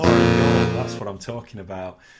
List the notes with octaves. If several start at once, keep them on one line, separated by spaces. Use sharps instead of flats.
F2 A#2